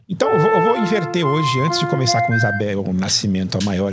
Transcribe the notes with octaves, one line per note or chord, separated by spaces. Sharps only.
A4
F4
C6
F4
F5
G6